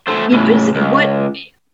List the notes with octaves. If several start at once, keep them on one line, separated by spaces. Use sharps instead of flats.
A3 C5
A2 C#3
C#2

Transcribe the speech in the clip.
You know is what